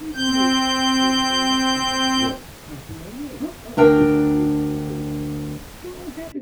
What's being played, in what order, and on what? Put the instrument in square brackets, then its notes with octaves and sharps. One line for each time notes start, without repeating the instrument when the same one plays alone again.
[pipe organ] C4 G6
[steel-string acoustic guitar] D2 D4 A#4 G5